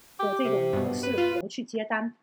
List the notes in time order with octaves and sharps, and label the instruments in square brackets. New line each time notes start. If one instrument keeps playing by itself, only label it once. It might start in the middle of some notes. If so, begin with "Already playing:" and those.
[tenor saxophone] G4
C3
[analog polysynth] G2 B2
[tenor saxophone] B4
[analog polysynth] F4